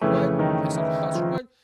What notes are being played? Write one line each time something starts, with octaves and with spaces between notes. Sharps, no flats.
F2 C#3 E3 A3
D#3 D#4
E3 E4
F3 F4